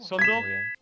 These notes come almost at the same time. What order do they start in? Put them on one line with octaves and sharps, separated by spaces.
G#6 B6 E7